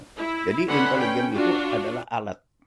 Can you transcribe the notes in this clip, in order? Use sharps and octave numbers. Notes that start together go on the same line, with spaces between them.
E4
D3 B3 C#4 F#5 B5 C6
C#4 G5
D4 F4 F#4